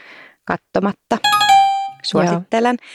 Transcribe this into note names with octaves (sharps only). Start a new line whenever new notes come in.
G#5
D#6
G#5
G5